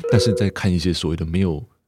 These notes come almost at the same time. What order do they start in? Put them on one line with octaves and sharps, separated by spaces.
A#4 B4 F#4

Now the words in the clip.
但是在看一些所谓的没有